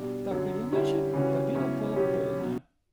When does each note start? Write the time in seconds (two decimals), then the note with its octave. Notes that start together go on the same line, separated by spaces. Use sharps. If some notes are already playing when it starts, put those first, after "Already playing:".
Already playing: B2 G3 D4
0.31 F#2 D3 F#3
0.72 D3 G3 C#4 E4 G4
1.13 C#3 E3 G3 C#4 F#4
1.55 E2 C#3 F#3 C#4 E4
1.96 E2 B2 F#3 C#4 G4
2.38 B2 F#3